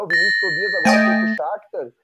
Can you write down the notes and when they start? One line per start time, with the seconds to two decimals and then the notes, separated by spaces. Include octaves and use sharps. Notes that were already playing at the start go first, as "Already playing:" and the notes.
0.10 A6 A#6
0.85 A3 D#5 G5 G#5